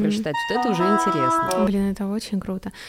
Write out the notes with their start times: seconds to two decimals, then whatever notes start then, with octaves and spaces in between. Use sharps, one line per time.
0.34 A#5
0.54 B3
0.79 E4
1.07 E4
1.47 F#3